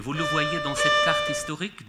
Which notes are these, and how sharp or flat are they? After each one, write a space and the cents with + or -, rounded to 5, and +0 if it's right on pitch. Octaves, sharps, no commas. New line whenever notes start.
D5 +20
D5 +15